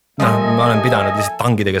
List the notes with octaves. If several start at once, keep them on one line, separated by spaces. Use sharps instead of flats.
F3 G3 A#3 F4 A4 D#5 E5 G#5